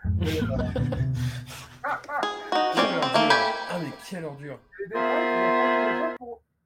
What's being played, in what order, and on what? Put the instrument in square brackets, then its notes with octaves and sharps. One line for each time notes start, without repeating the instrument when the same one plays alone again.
[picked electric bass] F2 G#2
A1
D1 C#2 F#2 B3
A#2 D3 B3
D#2 C3
B2
[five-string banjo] G#4
D#4 F#4
C4 C#4 D5
C4
A3 A#3
G4 A4 G5 G#5 B5
[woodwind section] A#3 B3 F4 G#4 C5 E5